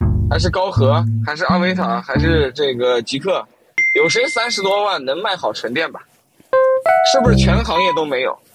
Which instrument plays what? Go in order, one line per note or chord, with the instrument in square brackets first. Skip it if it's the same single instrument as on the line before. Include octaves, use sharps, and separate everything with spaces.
[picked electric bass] G1 D2 G2 A#2
A2 A#3
F#3
D#2 C#3 A3 D4
[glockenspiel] C7
[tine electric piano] C5
E5 F#5
C2
B5